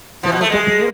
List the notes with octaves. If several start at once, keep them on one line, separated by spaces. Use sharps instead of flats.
F3
B2
A3
G#3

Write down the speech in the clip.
você anotou o primeiro?